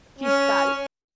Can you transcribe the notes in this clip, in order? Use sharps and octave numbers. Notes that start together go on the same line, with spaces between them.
C#4